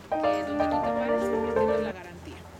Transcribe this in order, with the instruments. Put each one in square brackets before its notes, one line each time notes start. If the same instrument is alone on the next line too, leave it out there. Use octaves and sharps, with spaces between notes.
[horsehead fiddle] D#4 [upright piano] D#5 G5
[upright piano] D5 F5
[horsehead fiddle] D4
[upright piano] D#5 G5
F5 A5
[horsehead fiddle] A#3 [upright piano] D5 F5
[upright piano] A#4 D5
A#4 D5
G4
A4
A#4
[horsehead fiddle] A3 [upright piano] A4 C5
[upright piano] A#4 D5